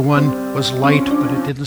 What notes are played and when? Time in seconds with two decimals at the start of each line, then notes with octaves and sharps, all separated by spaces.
0.17 G3 C4
0.84 C#4
0.88 F3 C4
1.11 D4